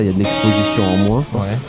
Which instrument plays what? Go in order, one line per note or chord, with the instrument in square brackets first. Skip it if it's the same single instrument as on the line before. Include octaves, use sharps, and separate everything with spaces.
[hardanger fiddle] C#4 [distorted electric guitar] D#4 D#5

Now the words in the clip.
il y a de l'exposition en moins